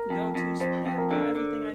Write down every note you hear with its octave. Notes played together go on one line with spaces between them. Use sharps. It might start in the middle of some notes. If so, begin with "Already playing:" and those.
Already playing: A#4
F2
F2
F2 C5
F2
A#4
D3
D3